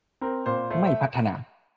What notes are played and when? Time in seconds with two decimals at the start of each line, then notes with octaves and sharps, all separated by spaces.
0.21 C4 A#4
0.46 A#2 C5
0.70 A3 C5
0.87 E5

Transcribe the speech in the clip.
ไม่พัฒนา